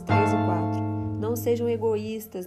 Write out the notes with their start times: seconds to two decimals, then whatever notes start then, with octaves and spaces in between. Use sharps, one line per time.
0.09 G#2 A3 F5 A5 C#6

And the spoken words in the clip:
3 e 4. Não sejam egoístas,